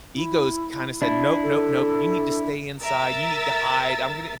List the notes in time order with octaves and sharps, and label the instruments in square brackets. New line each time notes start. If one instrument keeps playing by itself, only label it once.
[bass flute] E4
[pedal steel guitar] D4 E4
[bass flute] A4
[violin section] A#4 E5 E6 A6